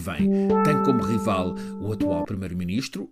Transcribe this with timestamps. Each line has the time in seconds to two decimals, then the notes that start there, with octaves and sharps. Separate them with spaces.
0.19 G3
0.50 A4
2.01 D4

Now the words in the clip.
vem. Tem como rival o atual primeiro-ministro,